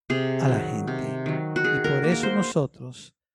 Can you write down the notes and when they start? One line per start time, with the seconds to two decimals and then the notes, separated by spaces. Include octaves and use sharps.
0.10 C3 G#4
0.48 D#3 F#3
0.87 C3
1.26 D#3 F#3
1.56 F#4
1.64 D#3 G#4
1.84 A#4
2.04 A#3
2.12 A#4
2.23 C5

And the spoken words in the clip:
a la gente. Y por eso nosotros